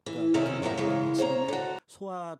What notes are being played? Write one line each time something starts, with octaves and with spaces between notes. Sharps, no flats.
E3
F#2 C3 D#3 C#4 E4
F3 F#3 E4 G4 A#4 E5
C#3 E3 G#3
C5 C#5 F#5 A#5
D3 F#4